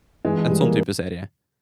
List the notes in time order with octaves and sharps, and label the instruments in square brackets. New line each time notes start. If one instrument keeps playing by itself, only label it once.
[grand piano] E3 [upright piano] G#3
[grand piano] G3
[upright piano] A#3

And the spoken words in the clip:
En sånn type serie.